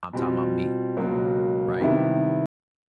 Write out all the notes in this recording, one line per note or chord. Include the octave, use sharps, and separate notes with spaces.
B2 G3 C4 F4
C#2 B2 F#3 A#3
C3 D#3 G3 B3 E4